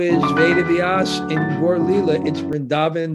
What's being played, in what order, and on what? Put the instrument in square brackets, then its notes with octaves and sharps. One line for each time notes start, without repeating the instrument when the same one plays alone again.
[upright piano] F#2 D3 F#3
D6
F#6
E2 E3 B6
D2 D3 F#3
A2 F#3 A6
F#2 D3 F#3
F#2 E3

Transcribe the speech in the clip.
is Veda Vyas in Gaur Lila? It's Vrindavan